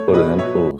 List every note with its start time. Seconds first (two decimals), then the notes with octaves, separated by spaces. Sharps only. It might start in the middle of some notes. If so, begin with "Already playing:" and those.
Already playing: A3 C#5
0.08 B2
0.14 B4 D#5
0.27 B2
0.38 C#5 E5
0.45 F#3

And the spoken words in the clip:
por exemplo,